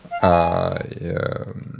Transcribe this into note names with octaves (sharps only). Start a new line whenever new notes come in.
F5
A5
G#5